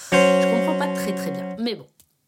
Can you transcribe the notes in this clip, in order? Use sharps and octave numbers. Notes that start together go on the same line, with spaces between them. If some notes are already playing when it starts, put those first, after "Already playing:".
F#3 C#4 C5